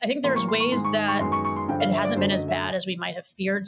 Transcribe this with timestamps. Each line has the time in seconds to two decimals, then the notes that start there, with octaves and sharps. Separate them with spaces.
0.24 A2 E3 G3 A#3 C6
0.36 C#6
0.48 C6
0.60 C#6
0.72 G#2 D#3 G#3 C6
0.85 C#6
1.08 C#6
1.20 F#2 D#3 G#3 B3 C6
1.32 C#6
1.45 C#6
1.56 C6
1.68 G2 D3 F3 G5
1.80 F5
1.93 E5
2.05 D5
2.16 F#2 D3 F#3 A3 C5
2.32 D#5
2.48 E5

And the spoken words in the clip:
I think there's ways that it hasn't been as bad as we might have feared.